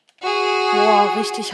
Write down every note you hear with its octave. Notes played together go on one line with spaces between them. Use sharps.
F#4 G#4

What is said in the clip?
Boah, richtig